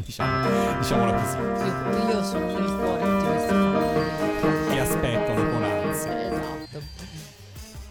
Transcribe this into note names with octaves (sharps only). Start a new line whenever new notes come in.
C3
G3 A#3 F4
C3
G3 A#3 F4
C3
G3 A#3 F4
C3
G3 A#3 F4
G3
A#3 D#4
G3
A#3 D#4
G3
A#3 D#4
G3
A#3 D#4
D#3
G#3 D#4
D#3
G#3 D#4
D#3
G#3 D#4
D#3
G#3 D#4
D#3
A#3 F4
D#3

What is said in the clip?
diciamo, diciamola così. Io, io sono nel cuore tutti questi fan che, che attendono aspettano con ansia. Esatto.